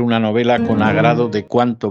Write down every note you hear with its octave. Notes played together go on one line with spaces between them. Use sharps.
A#3
C4
C#4
G#3
D#3